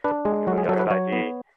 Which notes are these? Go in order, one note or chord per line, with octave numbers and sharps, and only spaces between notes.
D4 B4
G#3 G#4
F#3 F#4
G#4
F#3 A4
B4
F#3 C#5
B3